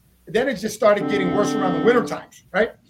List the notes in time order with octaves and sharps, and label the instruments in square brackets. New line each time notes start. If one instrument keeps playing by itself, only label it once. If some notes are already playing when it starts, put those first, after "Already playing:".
[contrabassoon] D3 [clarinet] C4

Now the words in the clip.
then it just started getting worse around the winter times, right?